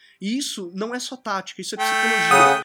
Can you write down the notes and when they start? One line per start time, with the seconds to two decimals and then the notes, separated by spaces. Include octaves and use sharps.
1.79 A3 G5
2.31 C#3 F#5 D#6